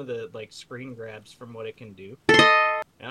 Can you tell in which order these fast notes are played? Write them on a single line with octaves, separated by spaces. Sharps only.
A4 C6 D#5